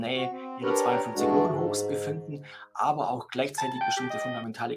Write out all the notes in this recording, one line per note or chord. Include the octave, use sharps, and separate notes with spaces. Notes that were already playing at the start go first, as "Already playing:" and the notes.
F#4
C4
D4 G4 A#4 B4 C#5 A#5
G2 E3 G#3 A3 D4 F#4
G#2
A5
G5
G4
D#5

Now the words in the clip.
Nähe ihrer 52 Wochen Hochs befinden, aber auch gleichzeitig bestimmte fundamentale